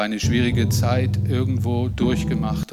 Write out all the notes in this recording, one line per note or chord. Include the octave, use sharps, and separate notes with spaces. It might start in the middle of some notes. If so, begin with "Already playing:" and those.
F#2 B2 D3 A3
C#2 G2 A#2 G3
D2 D#3 E3 G#3